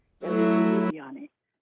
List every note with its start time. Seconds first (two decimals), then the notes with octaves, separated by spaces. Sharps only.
0.23 F#3 A3 E4